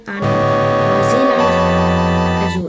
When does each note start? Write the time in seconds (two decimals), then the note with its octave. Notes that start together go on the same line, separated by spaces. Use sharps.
0.22 A2 D3 B3 G4 C#5 D#5
1.39 F2 A5 B5